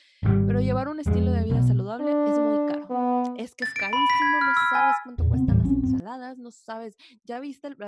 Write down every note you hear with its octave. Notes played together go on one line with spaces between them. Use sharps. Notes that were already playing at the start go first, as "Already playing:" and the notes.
G#1 C#3 G3
F2 G#3
B1 B2
D4
B3
A6
D7
B5
B6
G#6
F6
E6
G#5
E2 A#2
C3 B3 C4
D#2 A2 E3 G3
A#1 F#3 C4 C#4
G2 C4